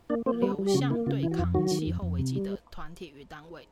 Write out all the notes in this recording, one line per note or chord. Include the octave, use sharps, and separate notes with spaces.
A#3 D4 D5
A#3 C4 C5
G3 B3 B4
G3
G4
C#3 F#3 F#4
A#3 E4
C#3 F4
E3 E4
F#4
F2 F4
D#3 F#3 F#4
D#3
F2
F2
C3
G3